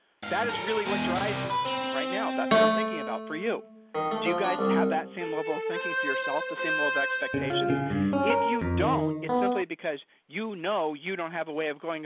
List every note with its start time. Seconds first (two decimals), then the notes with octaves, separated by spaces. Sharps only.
0.23 G#2 F5
0.49 A4 A#4
0.86 E2 G#3
1.16 C3 G3
1.51 B4
1.66 C4
2.51 A3
3.95 D#3
4.11 A3
4.26 F3
4.44 D4
4.59 C2
5.18 A4
5.73 C5
6.57 C5
7.34 C#3
7.50 F4
7.70 C#3
7.90 G2
8.13 C#4
8.30 A#4
8.61 F2
8.81 D#3
9.29 B3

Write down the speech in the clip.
That is really what drives right now. That's what I'm thinking about for you. Do you guys have that same level of thinking for yourself, the same level of expectations? If you don't, it's simply because you know you don't have a way of going